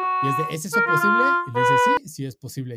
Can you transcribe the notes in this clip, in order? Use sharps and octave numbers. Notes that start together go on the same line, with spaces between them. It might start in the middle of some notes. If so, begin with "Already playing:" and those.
Already playing: F#4
A#4
F4
F4
B4